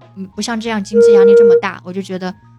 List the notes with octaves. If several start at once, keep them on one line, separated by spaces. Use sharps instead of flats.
A#4